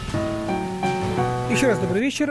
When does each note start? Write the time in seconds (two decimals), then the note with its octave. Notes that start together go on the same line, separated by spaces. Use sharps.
0.14 A2 D#5
0.48 F#3 G5
0.83 F#3 G5
1.17 B2 F#5
1.53 B2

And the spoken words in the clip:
Еще раз добрый вечер.